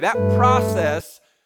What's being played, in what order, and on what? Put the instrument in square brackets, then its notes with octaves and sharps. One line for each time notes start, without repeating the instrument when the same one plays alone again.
[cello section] G2 [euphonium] A3 [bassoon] B4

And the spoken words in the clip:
That process